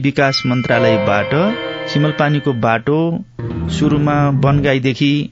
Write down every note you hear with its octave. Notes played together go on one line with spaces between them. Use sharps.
E6 C7 D7
G1 C4 C5 E5 A#5 C#7
D#3 D#4 E4 A6 G7
A#2
E2
G3
A1
B2
C#3
G1